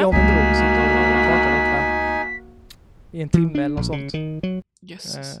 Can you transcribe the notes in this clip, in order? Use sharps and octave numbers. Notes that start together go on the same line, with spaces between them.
C#2 A3 A#3 D#4 F#4 G#5 B6
E3
D4
A#1
C#3
D#3
F#3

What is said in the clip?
Jag och min bror sitter och pratar lite där. I en timme eller något sånt. Jösses.